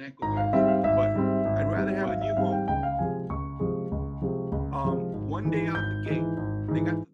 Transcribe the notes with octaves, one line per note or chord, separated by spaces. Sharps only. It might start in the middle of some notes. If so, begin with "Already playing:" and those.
G#1 A#5
F5
G#2 G3 C4 E5
F5
G#1 E5
G#2 G3 C4
G#1
G#2 G3 C4
G#1 F5
E5
G#2 G3 C4 F5
G5
C#2 G5
F5
C3 F3 G#3 G#5
C#2 C#6
C3 F3 G#3
C#2
C3 F3 G#3
C#2
C3 F3 G#3
G#1
G#2 E3
G#1 G6
G#2 E3
G#1
G#2 E3